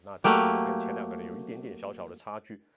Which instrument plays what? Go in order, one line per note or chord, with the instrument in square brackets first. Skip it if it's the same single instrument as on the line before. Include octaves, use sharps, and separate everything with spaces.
[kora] F#3 A3 A#3 G4